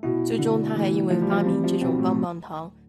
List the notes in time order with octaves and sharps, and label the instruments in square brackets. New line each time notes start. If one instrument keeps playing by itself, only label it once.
[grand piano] B2 [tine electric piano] E4
[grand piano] D3 [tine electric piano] E4
[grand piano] E3 [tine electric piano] A3
[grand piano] F3 [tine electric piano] A3
[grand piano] G3
F3
[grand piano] G3 [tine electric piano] C4
[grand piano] F3
[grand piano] B2 [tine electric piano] C4
[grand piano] A2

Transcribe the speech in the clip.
最终他还因为发明这种棒棒糖